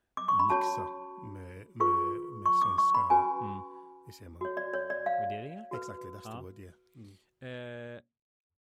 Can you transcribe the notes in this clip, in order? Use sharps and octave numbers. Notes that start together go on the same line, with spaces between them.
D6
C#6
B5
C#4 F#4 C#5 A5
F4 G#4 B4 C#6
C#6
D6
C#6
B5
C#4 F#4 B4 G#5
F#4 C#5
D5
C#5
D5
F5
F#4 B4